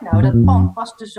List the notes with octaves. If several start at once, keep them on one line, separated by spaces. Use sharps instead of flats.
G#2
C3
A#2
F#2